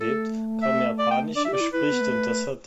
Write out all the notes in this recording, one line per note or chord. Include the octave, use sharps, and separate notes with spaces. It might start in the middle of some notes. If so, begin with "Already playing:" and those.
Already playing: A3 A4
E5
D5
G5
D4 D5
E5
G4 D5
E4
E4 B4
D4
B3
A3